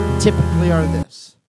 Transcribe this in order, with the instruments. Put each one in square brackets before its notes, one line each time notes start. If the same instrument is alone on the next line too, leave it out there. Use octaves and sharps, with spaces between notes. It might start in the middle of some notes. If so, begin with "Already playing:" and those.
Already playing: [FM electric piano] E2 [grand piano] F3 G3 G#3
[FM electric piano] C3
E2
E2
E3
E3
C#4